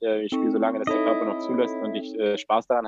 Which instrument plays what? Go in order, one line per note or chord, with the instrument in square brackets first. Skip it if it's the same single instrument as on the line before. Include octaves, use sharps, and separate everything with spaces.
[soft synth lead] C4 [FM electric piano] D#4 A4 C#6
[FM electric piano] D#4 A4 C#5 [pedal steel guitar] E4 D#5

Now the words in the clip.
Äh, ich spiele so lange, dass der Körper noch zulässt und ich äh, Spaß daran